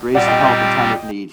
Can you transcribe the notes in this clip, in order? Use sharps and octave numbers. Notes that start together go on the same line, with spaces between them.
A#2 G3 C4 G4 D5 F#5
D#5 G5
D#5 G5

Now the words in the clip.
grace to help in time of need.